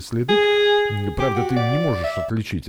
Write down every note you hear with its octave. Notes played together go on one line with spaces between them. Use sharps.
G#4
G4
F#4
D5
E5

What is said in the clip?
следы. Правда, ты не можешь отличить,